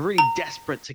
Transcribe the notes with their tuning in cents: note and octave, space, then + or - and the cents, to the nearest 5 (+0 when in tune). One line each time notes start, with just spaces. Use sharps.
A#5 -25